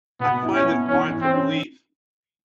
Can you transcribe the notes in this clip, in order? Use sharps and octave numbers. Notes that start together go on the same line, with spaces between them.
B2 B3
E4
C#4
B3
E3 C#4
E3
C4
C#4